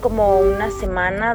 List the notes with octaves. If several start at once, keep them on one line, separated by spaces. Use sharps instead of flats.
G4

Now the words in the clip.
como una semana,